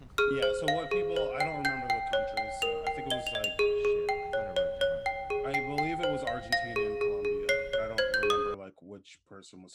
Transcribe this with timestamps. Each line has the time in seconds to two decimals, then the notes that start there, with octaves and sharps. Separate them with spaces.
0.18 G#4 F6
0.43 C5
0.68 F5
0.91 G#4
1.16 C5
1.40 G5
1.65 G5 G6
1.90 G5
2.13 C#5
2.37 G5
2.62 A#4 F7
2.87 G5
3.10 D#5 G7
3.27 F7
3.35 D#5
3.44 F7
3.59 G#4
3.85 G#4
4.09 G5
4.33 C#5
4.56 C#5
4.81 C#5
5.06 G5
5.30 G#4
5.54 G5 C7
5.78 G5
6.03 C5
6.27 F5
6.52 F5 A#6
6.76 G#4
7.01 G#4
7.25 G#4
7.49 C#5 C7
7.73 C#5
7.98 C5 G#6
8.14 G6
8.23 G#4
8.30 D#6